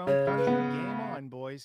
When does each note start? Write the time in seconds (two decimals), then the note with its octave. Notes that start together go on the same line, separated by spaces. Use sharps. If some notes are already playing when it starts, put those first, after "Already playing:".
0.07 C#3 C#5
0.27 C#3
0.37 B4
0.47 B3